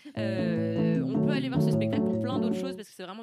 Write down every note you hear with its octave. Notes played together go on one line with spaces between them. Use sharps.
A2
E3 A3
A2
E3 A3
C3
D#3 F#3 A3
C3
D#3 F#3 A3
A2
F#3 A3
A2
F#3 A3
F#3